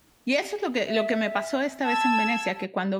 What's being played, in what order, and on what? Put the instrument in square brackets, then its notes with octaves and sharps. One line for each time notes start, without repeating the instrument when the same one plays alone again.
[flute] E5
[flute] A5 [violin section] E6 G#6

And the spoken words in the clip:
Y eso es lo que, lo que me pasó esta vez en Venecia, que cuando